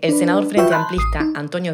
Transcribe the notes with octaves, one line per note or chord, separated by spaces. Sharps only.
D4 B4
F4 F#4 B4 E5 G5 C#6
A5 B5 C6 F#6 G6
A1 D#6 C7
D#4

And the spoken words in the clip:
el senador frente amplista Antonio